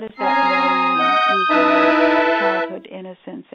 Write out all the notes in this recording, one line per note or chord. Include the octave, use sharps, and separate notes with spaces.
C4 C#4 G#5 A#5 D#6 C7
D#5 F#5 G6
D#4 E4 B4 E5 A5
A4